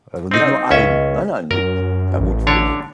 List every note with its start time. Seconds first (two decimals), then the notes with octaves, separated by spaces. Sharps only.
0.31 C4 D#4
0.71 C#2 C#4 E5
1.51 F#2 A#4
2.20 A1
2.47 D3 D4 C#5